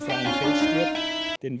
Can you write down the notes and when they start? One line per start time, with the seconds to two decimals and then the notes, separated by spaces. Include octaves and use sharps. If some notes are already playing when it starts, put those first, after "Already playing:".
Already playing: D4
0.09 G4
0.26 C#4 F4
0.44 D4
0.61 D#4
0.95 E4